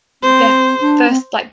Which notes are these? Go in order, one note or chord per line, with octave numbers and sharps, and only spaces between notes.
C4 C5
D4
C4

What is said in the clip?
the first like